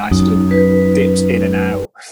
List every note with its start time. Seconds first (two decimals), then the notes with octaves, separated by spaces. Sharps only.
0.11 F#2 D#4
0.51 B4
0.92 B4